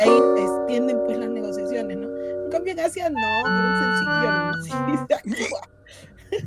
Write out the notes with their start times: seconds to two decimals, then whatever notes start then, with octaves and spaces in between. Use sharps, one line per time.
0.05 C#4 F#4 A#4 D5
3.15 A5
3.44 F#3 A4 F#6
4.06 E3 D4
4.71 C#3 B3 C4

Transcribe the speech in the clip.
Ahí extienden pues las negociaciones, ¿no? En cambio en Asia no, por un sencillo nomás. y se actúa.